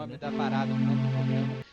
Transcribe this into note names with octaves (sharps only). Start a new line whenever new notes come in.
C3 A3